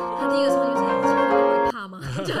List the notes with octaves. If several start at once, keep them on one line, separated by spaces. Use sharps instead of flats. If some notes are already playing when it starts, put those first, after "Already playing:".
Already playing: F3 A#3
C#4
F3
G3 A#4
C5
C#4 A#4
C#5
C5
A#3 G#4